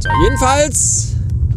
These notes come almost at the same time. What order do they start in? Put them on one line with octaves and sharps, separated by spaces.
G6 A#5 C6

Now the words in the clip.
So, jedenfalls